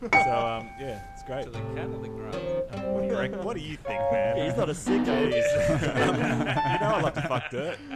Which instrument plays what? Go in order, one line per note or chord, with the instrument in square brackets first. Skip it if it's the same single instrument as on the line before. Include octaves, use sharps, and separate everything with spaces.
[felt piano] G5 C#7
[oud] A2 C3
D#3 F3 C#4
G3 C4
[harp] C#5 F5 G#5 A#5
[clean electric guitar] B3 D#4 F4
B3 F4 A4
D5
A#3 C4 F#4 G4 A4 B4
D3 A#3
A5